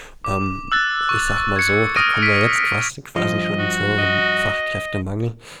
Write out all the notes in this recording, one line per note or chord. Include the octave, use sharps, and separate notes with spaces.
D6
E6 F#6 A6
C#6
G#6 C#7
D#6 F6 A#6 D7 D#7
B6 D7
G2 F3 D#5
F#4
D#5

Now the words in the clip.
Ähm, ich sag mal so, da kommen wir jetzt quasi, quasi schon zum Fachkräftemangel.